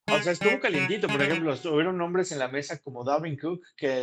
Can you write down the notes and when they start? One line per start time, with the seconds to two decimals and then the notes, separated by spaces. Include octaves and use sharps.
0.08 G#3
0.41 G3
0.74 F#3
1.09 G#3
1.19 G3
1.30 F#3